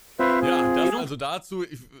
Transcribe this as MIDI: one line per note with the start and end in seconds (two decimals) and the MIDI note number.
0.19 0.90 60
0.19 0.90 65
0.19 0.40 71
0.19 0.40 72
0.19 0.40 76
0.41 0.97 68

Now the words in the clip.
Ja, das also dazu, ich,